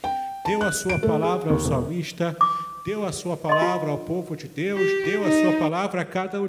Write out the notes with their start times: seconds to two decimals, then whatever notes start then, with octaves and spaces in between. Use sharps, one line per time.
0.04 G5
0.45 A5
0.61 F#6
0.90 D7
1.03 A3
1.23 G#4
1.50 D#2
1.65 E1
2.41 D6
3.49 D#5 C6
3.62 F4
4.75 G4
5.20 D#4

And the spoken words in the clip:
deu a sua palavra ao salmista, deu a sua palavra ao povo de Deus, deu a sua palavra a cada um